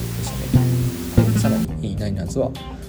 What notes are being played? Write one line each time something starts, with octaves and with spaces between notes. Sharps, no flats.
B2 B3
A2 A#3
A3
G#3
A3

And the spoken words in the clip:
でしたね。でさらにナイナーズは